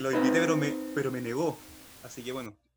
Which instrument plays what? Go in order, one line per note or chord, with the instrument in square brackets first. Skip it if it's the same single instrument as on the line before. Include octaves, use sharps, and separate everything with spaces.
[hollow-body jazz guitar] C4 D#4 B4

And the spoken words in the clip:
lo invité, pero me, pero me negó. Así que bueno,